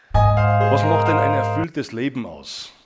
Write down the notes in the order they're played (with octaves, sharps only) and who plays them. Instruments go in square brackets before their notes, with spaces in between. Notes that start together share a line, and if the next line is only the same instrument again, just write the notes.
[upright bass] G#2 [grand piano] D#5 G#5
[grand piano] C5 F5
G#4 C5
A#4 D#5
C5 F5